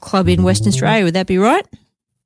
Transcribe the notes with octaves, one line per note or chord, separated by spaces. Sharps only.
F#2
F#2
G#2
A2
C3
D#3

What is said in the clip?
club in Western Australia. Would that be right?